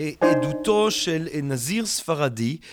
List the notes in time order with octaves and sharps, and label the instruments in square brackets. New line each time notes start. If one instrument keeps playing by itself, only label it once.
[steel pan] D4 D#4 C5 D5 G#5